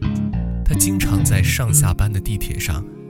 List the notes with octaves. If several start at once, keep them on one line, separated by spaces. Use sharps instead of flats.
C#2 G#2
A#1
G2 D4
F#1 C#4 D4
E2 B2 D3 D#3
D3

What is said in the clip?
她经常在上下班的地铁上